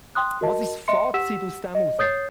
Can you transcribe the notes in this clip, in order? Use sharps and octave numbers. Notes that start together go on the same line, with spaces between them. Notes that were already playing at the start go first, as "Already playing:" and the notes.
G5 C6 D#6 F#6
F#4 A#4 D#5 A5
D#5 E5 C6 C#7
G4 F#5 E6 B6 E7
D#5
C#5 D#6 G6 A6 C7